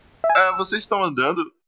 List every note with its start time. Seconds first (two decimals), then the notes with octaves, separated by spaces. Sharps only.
0.24 E5
0.30 G#5
0.35 E6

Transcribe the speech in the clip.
É, vocês estão andando.